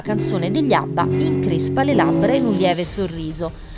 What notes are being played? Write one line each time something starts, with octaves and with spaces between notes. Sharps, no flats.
C#3 F#3 E4 G#4
F#2 C#3 F#3
E3 C#4 E4 C#5